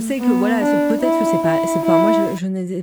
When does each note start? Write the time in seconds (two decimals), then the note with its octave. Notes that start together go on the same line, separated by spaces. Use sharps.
0.21 B3
0.61 D4
1.02 E4
1.42 E4
1.83 E4